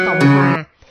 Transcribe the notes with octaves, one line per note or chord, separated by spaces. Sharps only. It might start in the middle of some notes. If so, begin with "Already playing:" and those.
Already playing: F#3
C#3